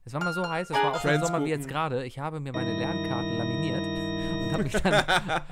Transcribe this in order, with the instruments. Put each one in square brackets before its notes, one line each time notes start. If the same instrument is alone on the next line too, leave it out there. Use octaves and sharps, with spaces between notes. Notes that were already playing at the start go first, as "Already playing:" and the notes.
[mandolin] F6
F6
D4 G#4 D5 A#5
D#5 F5
[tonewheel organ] G2 D#3 E4 D#5 A#6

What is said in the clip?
Es war mal so heiß, es war auch so Sommer wie jetzt gucken. gerade. Ich habe mir meine Lernkarten laminiert und habe mich dann,